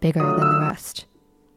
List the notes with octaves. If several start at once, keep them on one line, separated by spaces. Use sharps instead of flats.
F#3 A3 D4 F4 D#6
E6